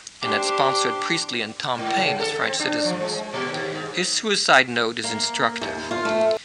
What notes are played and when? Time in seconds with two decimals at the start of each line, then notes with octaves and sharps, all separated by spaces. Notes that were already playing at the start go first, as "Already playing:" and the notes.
0.22 D4 G4 C5 D6
1.78 G#2
1.97 C#3
2.20 A4
2.41 C4
2.59 D4
2.85 F3
3.00 G#3
3.33 A#2
3.50 D#2
3.72 G#2
5.04 A#3
5.62 D#2
5.91 F4
6.05 A3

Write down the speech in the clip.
and had sponsored Priestley and Tom Paine as French citizens. His suicide note is instructive.